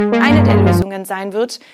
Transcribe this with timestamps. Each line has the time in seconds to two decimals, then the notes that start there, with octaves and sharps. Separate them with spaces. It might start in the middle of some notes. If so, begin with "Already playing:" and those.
Already playing: G#3
0.12 A#3
0.29 G2 A#3
0.48 G#3
0.66 F3